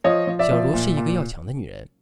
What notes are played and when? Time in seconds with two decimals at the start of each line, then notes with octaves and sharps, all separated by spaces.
0.04 F3 C#5 D#5
0.27 F3
0.39 D5 E5
0.51 F3
0.74 A#2
0.97 A#2